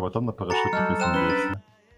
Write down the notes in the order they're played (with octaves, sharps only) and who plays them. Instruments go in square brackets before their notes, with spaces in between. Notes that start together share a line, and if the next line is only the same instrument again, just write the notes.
[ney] F#4 [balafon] A4 G#5 B5 [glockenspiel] A#5 A6 C#7
[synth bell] F#3 G3 [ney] A4 [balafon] D#5 A5 [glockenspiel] F6
[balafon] C5 G5 C6 [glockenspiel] E6 F#6 E7
[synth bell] C#4 G7 [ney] B4
[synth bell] D4 [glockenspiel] A6